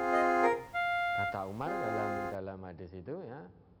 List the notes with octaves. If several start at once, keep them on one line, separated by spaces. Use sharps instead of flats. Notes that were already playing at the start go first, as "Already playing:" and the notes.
Already playing: C4 F4 G#4
D#5
A#4
F5
C4 F4 G#4